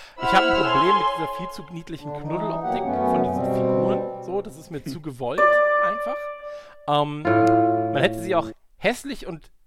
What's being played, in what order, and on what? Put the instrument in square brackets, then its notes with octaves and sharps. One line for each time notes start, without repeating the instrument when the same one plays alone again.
[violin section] E4 C5 F#5 B5 E6 F6
A4 C#5 G#5 C6
[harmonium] D3 D4
E3 D#4
D#2 B2 F#3 A#3 G4 F#5
F#2 A3 B3 C#4
B2 G3 C4
[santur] D5
[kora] A2 F4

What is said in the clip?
Ich habe ein Problem mit dieser viel zu niedlichen Knuddeloptik von diesen Figuren. So, das ist mir zu gewollt, einfach. Ähm, man hätte sie auch hässlich und